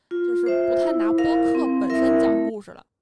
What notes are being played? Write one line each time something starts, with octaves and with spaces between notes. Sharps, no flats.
F4
C5 E5
E4
A#4 F5
C4
E4 A#4 E5
A3